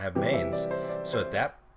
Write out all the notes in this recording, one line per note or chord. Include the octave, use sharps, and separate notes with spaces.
C3 E3 G3 G5
E5
D5
C5
D5
C5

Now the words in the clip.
have manes. So at that